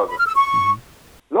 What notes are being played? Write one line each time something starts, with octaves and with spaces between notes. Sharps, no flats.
B5
F6
E6
C#6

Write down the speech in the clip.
הזה. Mm-hmm. לא